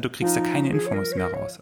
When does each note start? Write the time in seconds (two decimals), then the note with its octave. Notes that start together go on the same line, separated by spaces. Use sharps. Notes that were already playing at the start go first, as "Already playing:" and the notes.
0.22 F3 D#4 F4
0.70 G#4
0.87 C#5
0.93 A#4
1.12 C#5
1.17 A#4
1.34 C#5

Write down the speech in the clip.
Du kriegst da keine Infos mehr raus.